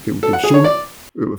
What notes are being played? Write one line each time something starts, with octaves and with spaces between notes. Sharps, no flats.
A4
F#5
G#4
C#5
D5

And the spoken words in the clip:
gennem, gennem sol, øh,